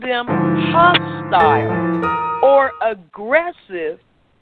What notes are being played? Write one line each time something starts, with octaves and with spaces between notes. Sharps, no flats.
G#2 D3 E3 F3
A2 A4 A6
E3 F3
A#4 D#6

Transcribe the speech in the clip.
them hostile or aggressive